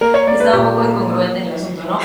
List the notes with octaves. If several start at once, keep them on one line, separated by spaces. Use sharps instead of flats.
A#3 A#4
C#5
A#3 D5
B4
A#2 G4
A#3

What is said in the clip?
está un poco incongruente en el asunto, ¿no?